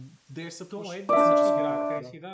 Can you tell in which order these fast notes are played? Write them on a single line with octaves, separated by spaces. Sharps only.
D5 E5 D4 C5